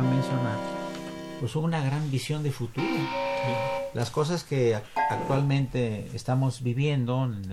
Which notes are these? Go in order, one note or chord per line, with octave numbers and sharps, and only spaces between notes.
D#3 F#3 G3 C4 E4 G4 D#5 F5
C4 E4 A#4
C#5
D5 F5 F#5 A5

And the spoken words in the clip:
a mencionar, pues hubo una gran visión de futuro. Sí. Las cosas que ac- actualmente estamos viviendo en